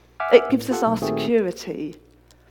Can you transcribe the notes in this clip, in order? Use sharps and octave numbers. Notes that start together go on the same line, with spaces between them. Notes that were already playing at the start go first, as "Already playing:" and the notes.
E5 F#5 G#5 D6 E6 F6
A2
F4 G4 A4 F#5
B1
A#2 D#3 A3 C4 F#4 G#4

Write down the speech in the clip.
It gives us our security.